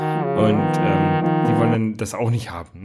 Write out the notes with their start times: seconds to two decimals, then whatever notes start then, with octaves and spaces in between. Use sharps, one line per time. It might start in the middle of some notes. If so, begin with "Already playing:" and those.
Already playing: D#3 F#4
0.15 F3
0.25 C#3
0.36 F3
0.57 D#3 B3
0.79 F3
1.01 D#4
1.22 D#3 F3
1.43 B3